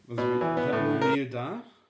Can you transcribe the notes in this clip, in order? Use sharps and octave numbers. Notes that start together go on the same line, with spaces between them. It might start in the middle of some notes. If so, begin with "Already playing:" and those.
B2
E3
B3
A2
A#4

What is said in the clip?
Also wir, hatten nur Mehl da,